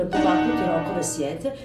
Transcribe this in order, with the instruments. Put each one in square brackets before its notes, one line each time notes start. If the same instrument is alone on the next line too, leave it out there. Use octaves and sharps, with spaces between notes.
[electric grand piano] D4 D#4 F#5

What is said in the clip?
je pomaknuti rokove sjete